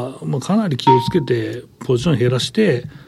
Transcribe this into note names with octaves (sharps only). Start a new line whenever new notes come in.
A#5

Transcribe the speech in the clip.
まあ、かなり気をつけて、ポジション減らして、